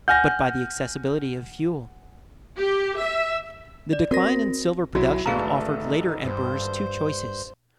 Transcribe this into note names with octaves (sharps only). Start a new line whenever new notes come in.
F#5 G#5 F6 G6 A#6
G4
E5
D5
C4 F#4 A#4 A#6
B1 F#3 E4 F#4 E5
G#1 A3 D4 G#4 A4 B4 F5 A#5
D#4
G2 C5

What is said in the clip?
but by the accessibility of fuel. The decline in silver production offered later emperors two choices